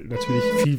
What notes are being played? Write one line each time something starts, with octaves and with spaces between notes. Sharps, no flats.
G#2 F3 A3 D4 B4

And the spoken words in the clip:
natürlich viel